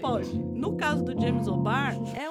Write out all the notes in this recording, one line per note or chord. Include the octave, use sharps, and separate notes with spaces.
F#1 F2 F3 B3 D#4
F#1 F2 F3 B3 D#4
F#1 F2 F3 B3 D#4
F#1 F2 F3 B3 D#4
F#1 F#2 C#3 F3 G#3
C#3 F3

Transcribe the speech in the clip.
pode. No caso do James O'Barr, é